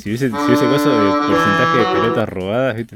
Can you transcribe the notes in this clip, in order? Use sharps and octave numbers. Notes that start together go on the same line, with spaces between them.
D3
D3
E3
F#3
E3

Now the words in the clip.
Si, hubiese, si hubiese coso de porcentaje de pelotas robadas, ¿viste?